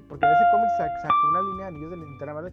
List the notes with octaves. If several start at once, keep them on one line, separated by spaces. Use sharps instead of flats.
F5
D6